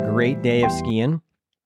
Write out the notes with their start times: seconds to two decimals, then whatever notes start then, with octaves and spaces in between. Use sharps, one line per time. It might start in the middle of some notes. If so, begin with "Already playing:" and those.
Already playing: A2 E3 G3 C5 E5
0.63 E2 E3 G3 G5 C6